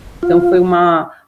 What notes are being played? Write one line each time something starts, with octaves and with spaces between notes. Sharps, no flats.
F4